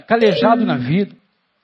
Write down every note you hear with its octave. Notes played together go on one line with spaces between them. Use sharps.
C5
C#5
D5
A#4
B3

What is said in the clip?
calejado na vida.